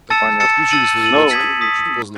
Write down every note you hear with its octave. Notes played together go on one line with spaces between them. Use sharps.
A5 E6 A6 C#7 E7
A5 E6 A6 C#7 E7
E6 A6 D#7 F#7
E6 A6 D#7 F#7
D#6 G#6 B6
D#6 G#6 B6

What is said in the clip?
Так, понятно. подключились вы, Ну, видать, чуть поздно.